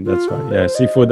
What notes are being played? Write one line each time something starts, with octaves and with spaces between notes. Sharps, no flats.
F4
A4
C5
D#5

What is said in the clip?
That's why. Yeah, seafood.